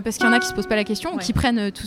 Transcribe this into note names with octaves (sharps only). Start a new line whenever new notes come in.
F#4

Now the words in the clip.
parce qu'il y en a qui se posent pas la question, ou qui prennent tout